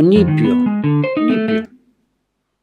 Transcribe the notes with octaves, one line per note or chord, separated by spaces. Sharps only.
F2
D#3
B3
G#3
D3
C5
D#4
A3
A3